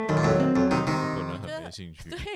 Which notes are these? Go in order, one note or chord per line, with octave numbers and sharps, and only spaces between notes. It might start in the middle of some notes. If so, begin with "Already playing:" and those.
Already playing: A3
F#2 D#3
A#2
F2 A2 F#3
C4
F2 F#3
C3 D#3 D#4
C3 D#3 D#4